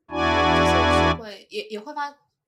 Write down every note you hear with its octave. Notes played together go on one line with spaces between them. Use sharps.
E2 D4 E4 F#4 D5 G#5